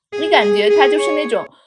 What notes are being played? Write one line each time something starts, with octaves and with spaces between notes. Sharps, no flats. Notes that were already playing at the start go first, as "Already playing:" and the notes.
G#4
G#4
G#4
C#5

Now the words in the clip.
你感觉他就是那种